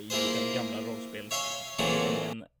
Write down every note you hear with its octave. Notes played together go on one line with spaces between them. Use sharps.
A#3 E4 F4 G#4 C5
C#5 E5 F5 G#5 C6
A#2 C#3 E3 F#3 A3 C4